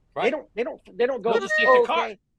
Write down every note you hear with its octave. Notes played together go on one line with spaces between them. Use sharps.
A#4
G4
D#5